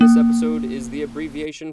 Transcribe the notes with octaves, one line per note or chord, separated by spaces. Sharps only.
A#3